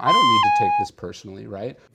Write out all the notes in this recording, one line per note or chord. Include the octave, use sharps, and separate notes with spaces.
C6
G#5